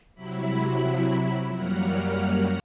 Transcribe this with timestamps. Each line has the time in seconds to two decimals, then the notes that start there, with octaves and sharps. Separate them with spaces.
0.15 C3 F#3 E4 B5
1.54 F#2 F#3 G3 A#3 F#5 F6